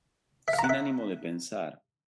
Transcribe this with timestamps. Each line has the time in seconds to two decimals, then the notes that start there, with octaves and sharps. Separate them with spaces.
0.48 E5
0.53 F5
0.59 A#5
0.64 F#5
0.69 E5